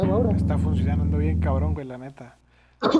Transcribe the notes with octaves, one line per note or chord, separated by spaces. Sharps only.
E2 G#2 F#3 C#4